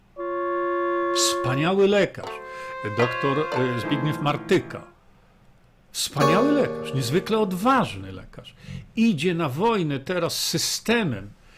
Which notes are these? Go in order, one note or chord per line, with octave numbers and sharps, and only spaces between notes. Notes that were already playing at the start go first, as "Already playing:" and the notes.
F4 C#5
F#3 A3 C5
G3 F4 C#5 D#5 B6
D5 E5 A5
D#3 E3 A3
D#2 D4 G#4 C#5 G#5 C#6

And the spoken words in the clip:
Wspaniały lekarz, doktor e, Zbigniew Martyka. Wspaniały lekarz, niezwykle odważny lekarz. Idzie na wojnę teraz z systemem